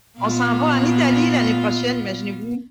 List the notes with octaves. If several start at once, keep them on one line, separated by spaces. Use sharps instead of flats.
A#2 B3 F4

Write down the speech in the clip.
On s'en va en Italie l'année prochaine, imaginez-vous.